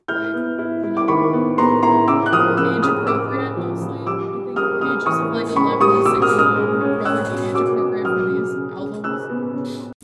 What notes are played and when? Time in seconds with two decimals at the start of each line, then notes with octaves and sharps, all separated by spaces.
0.08 E4 F6 G6
0.34 B3
0.59 E4
0.83 E4
0.97 D6
1.08 D#3 B5 C#6
1.33 B3
1.58 B3 A#5 C6
1.82 E4 A#5 C6
2.08 C#3 D6 E6
2.26 F#6
2.32 F3 D#6 F6
2.57 C#3 E6 F#6
2.82 C#3 D#6 F6
3.07 C#3 D6 E6
3.32 C#3
3.57 F3
3.82 F3
4.06 G3 D6 E6
4.32 G3
4.56 G3 D#6 F6
4.81 C#3 D#6 F6
5.06 E3 C#6 D#6
5.31 A#3
5.56 C#3 B5 C#6
5.81 G3 C#6 D#6
6.06 B2 D6 E6
6.22 D#6 F6
6.30 G#3
6.39 D#6 F6
6.56 G#3
6.80 C#4
7.05 C#4 E6 F#6
7.30 B2
7.54 B2 D6 E6
7.80 B2
8.05 F#3 D#6 F6
8.30 C#3
8.54 C#3
8.80 C#3
9.04 C#3 E6 F#6
9.29 B3
9.54 C#3